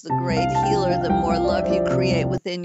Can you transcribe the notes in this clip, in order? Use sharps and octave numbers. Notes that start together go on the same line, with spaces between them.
C3 A5
C2
F5
C3
A5
G5
F3
F3 F5
F5
C2 G5
C2 F5
D5
C2 E5
C5
F3 D5
C3
C2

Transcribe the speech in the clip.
the great healer. The more love you create within